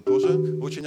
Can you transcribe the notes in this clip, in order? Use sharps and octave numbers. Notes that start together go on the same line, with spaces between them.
D4 G4
F#4
D#3